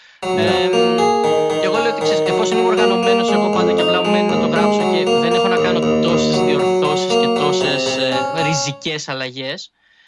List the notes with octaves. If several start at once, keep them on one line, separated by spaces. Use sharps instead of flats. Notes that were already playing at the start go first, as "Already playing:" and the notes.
F#3
F#3
A#3
G#4
D#3
D#3
C#4
D#3
F#3
F#3
A#3
A#3
G#3
F2
D#4
G#3
D#2
G#3
F#3
A#3
A#3
D#2
D#2
D#2
F#3
F#3
F#3
A#3
F#3
C3
C3
C#4
C#4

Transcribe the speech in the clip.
Ναι. Εμ, και εγώ λέω ότι ξέρεις, εφόσον είμαι οργανωμένος, εγώ πάντα και απλά μου μένει να το γράψω και δεν έχω να κάνω τόσες διορθώσεις και τόσες ε, ριζικές αλλαγές.